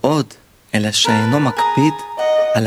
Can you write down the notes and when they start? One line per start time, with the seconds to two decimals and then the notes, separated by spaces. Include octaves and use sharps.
1.05 A#4 B4 A5
1.57 G#4 A#5 D#6
2.19 D#5 F#5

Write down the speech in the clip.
עוד, אלא שאינו מקפיד על